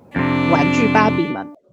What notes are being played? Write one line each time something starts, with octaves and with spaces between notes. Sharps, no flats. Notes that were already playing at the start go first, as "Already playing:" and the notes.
F2 C3 D4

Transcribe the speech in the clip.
玩具芭比们